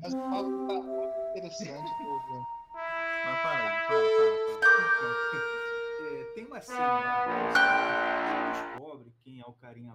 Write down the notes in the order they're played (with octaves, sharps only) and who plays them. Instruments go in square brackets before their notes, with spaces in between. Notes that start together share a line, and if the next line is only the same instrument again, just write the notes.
[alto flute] C4
G4
E5
A#5
[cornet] E4
[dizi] A4
[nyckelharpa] A#4 [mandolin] D6 G6
[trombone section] B3
A#1
[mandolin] G5 F#6